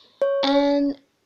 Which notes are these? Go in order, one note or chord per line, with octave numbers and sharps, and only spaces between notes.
C#5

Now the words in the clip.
and